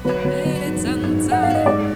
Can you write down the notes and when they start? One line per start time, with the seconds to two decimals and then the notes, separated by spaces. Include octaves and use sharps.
0.05 F#3 B4
0.25 F#3
0.45 F#3
0.65 G#2
0.85 G#2
1.06 G#2
1.26 G#2
1.32 F#5
1.43 G#2 F5
1.54 D#5
1.66 G#3 D5